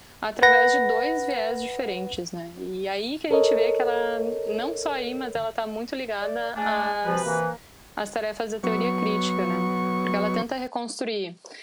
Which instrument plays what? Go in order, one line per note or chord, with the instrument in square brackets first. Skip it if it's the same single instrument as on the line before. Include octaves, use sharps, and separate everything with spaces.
[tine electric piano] B4 F#5 A#6
[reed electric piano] A4 A#4 C#5 D#5
[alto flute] D5
[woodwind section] G#3 A3 D4 [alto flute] G#5
[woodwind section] C3 F#4 B4 [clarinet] F3
[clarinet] E3 [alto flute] A#3
[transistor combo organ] F#3 B3 C#6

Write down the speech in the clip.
através de dois viés diferentes, né? E aí que a gente vê que ela, não só aí, mas ela está muito ligada às, às tarefas da teoria crítica, né? Porque ela tenta reconstruir